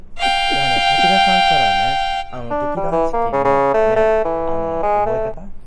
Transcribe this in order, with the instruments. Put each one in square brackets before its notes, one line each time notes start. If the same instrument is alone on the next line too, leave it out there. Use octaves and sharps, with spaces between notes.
[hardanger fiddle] F5 G5
[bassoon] D4
G3
E3
A#3
C#3
C#3
A3
A3
E3
G#3
A3